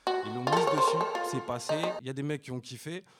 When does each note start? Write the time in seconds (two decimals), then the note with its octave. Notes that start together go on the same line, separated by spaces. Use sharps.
0.07 F#4
0.47 F4
0.53 A4
0.57 A#4
0.67 C#5
0.78 C5
0.88 A#4
1.01 A4
1.15 F4
1.69 D#4
1.83 D#4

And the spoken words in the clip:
Ils l'ont mise dessus, c'est passé. Il y a des mecs qui ont kiffé.